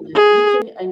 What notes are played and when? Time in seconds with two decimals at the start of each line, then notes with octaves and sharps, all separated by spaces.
0.15 G#4